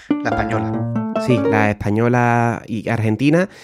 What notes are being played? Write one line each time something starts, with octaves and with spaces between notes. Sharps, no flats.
D4
A2 F5
A2
A#2
A3
A3 E5
D5
C#4
A#4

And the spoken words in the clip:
la española. Sí, la española y argentina,